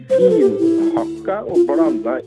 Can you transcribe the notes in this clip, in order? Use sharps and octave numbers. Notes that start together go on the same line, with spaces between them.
C5
B4
A4
G4
E4
F4
E4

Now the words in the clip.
finhakka og blanda